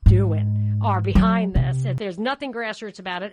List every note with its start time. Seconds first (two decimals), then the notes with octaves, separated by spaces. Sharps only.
0.06 G#2
1.15 F#3
1.55 C3